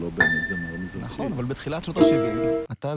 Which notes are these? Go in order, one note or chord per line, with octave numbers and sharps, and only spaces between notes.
A6
A#3 E4